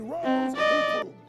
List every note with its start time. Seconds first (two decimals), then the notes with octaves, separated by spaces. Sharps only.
0.23 C4
0.56 D5 D#5